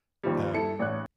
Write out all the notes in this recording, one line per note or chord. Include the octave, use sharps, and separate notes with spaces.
D#2 F3 G3
E4 A4 C#7
A1 C#5 F#6